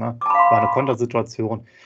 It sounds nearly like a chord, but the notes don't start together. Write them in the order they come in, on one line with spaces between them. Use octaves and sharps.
D6 A5 B5 F5 C6